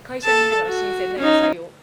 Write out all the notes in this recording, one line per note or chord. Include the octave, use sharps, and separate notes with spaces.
A4 A5
F#4
C#4 D#4